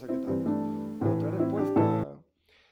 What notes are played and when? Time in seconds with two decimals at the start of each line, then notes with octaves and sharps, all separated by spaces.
0.08 C4 E4
0.27 G2 E3 C4
0.46 A3 D4
1.01 A2 E3
1.39 C4 E4
1.57 D4 G4
1.76 A2 E3 E4 A4